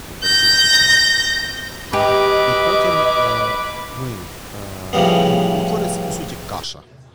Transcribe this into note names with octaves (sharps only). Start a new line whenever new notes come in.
G6 A#6
G4 B4 D#5 D6
A2 C#3 F3 G3 B3